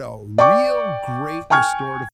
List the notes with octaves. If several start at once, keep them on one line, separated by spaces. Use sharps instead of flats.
D5 G5 C#6 D6
G5 G#5 C#6 F6 G#6